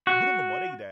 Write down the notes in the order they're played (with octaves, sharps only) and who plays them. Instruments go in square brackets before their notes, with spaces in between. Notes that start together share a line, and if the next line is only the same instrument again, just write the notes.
[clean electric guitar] F#4